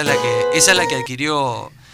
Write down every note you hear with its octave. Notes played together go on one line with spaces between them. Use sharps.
B3 G#4 B4 C5
A#4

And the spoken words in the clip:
es la que esa es la que adquirió.